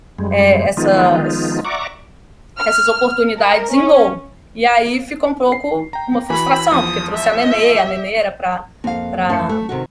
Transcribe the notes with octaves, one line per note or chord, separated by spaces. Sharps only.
F#2 G3 G#3
D#3 F3 G#3 B3 D#4 F4
D5 E5 F#5 A#5 C#6 D6
F6
A#4
C#4
C7
G5 A#5
E3 F#4 G#5 B5
E2 F3 D#6
E5
G4
F2 A#3 F5
F#1 A3 E5 F5 A5 C#7
A3 A4
C3 D#3 F#4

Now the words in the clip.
é, essas, essas oportunidades em gol. E aí ficou um pouco uma frustração, porque trouxe a Nenê, a Nenê era para